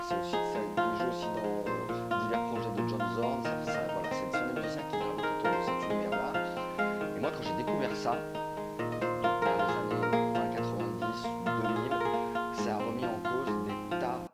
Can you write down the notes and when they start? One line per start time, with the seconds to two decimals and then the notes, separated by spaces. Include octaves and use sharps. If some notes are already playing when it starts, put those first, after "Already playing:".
Already playing: F4
0.10 F3
0.33 D#4 G#4
0.55 G#3
0.77 F3 F4
1.00 F3
1.22 D#4
1.37 D#5
1.44 G#3
1.66 A#2 C5
1.89 A#2
2.11 F4
2.33 A#3
2.55 A#2
2.77 A#2
3.00 F4
3.22 A#3
3.45 D#3 D#5
3.67 D#3 F5
3.74 D#5
3.89 D#4
4.04 D#5
4.11 C4
4.33 D#3 F5
4.56 D#3
4.63 D#5
4.79 D#4
4.93 G#4
5.00 C4
5.18 D#4 G#4 A#4
5.44 F3 A#4
5.52 C5
5.67 C4
5.82 D#5
5.90 G#3
6.12 D#4 F5
6.34 F3 F5
6.57 C4
6.78 G#3 F5
7.01 D#3
7.23 D#3
7.46 D#4
7.67 G#3
7.90 D#3
8.12 D#3
8.35 D#4
8.57 G#3
8.79 A#2 D#5
8.92 D#5
9.01 A#2 C5
9.24 A#3 F4
9.42 F3 G#4 A#4
9.59 F4
9.68 A#2 G#4
9.91 A#2
10.02 A#4
10.13 A#3 G#4
10.35 F3
10.57 A#2
10.80 A#2
11.02 F4
11.24 A#3
11.46 A#2 F4
11.64 A#2 F4
11.76 G#4
11.91 F4
12.00 G#4 A#4
12.13 A#3
12.35 F4
12.58 G#2
12.80 C4
13.02 F3
13.25 F4
13.47 G#2
13.69 C4
13.91 F3